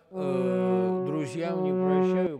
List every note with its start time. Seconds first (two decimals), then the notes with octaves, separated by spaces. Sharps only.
0.13 F#3
1.45 F#3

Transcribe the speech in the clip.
э, друзьям не прощаю,